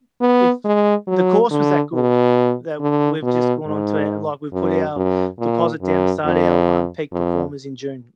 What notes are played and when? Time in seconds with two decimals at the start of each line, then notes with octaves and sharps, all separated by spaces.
0.21 B3
0.65 G#3
1.08 F#3
1.51 D3
1.94 B2
2.80 D3
3.23 B2
3.66 G#2
4.53 F#2
4.96 F#2
5.39 A#2
5.82 F#2
6.26 F2
7.12 F2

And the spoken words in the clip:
if the course was that good that we've just gone on to it, like we've put our deposit down to start our um, peak performers in June.